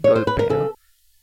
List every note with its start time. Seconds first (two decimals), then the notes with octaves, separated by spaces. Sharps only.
0.04 C#5
0.16 C5
0.27 B4
0.39 A#4
0.50 C#3 A4